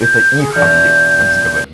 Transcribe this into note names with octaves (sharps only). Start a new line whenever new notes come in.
G6
G#4
E1 F6 G6 C#7